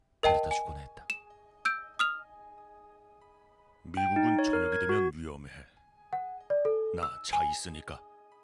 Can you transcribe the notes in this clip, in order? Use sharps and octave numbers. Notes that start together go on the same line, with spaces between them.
A#4 D#5 G5 A5
G#5
E7
E6 G6 D7
D#6 F6 F7
G5
D#4
C#5
A#4
G#6
F#4
F#5
D5
A4
E6
G#5